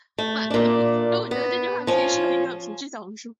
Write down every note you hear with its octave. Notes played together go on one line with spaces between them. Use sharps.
A3
A#2 D4
B3
F3 C#4 F4